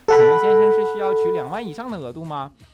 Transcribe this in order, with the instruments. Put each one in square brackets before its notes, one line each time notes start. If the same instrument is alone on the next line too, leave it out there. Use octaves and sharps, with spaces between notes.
[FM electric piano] A4 F#5 B5